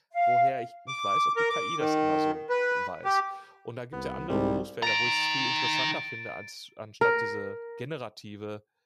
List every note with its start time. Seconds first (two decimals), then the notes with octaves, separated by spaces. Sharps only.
0.13 F5
0.88 D6
1.37 A#4
1.50 D6
1.78 D#3
2.50 B4
3.05 G4
3.93 C2 B3
4.29 C2 G#2 G3
4.83 D#3 A#5 A6 D7
7.01 A#4